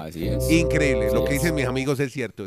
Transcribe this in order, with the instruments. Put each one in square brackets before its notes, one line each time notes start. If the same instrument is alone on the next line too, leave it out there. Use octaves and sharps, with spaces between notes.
[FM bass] B1 [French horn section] C3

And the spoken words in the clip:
Así es. Increíble. Lo que dicen mis amigos es cierto.